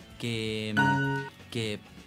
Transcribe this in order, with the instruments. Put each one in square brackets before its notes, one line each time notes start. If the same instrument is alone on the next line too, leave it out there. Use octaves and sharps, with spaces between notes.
[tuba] C#3 [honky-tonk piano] A#5 F#6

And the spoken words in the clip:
que, mm, que